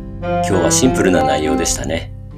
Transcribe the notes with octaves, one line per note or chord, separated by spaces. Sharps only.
F3
E3
F3
C4
C4